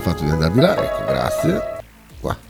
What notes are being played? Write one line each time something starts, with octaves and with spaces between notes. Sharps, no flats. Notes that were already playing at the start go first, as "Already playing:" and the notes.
Already playing: B1 A#2 G#4
B4
E5
D#5
C#5
D#5
E5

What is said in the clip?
fatto di andare di là, ecco, grazie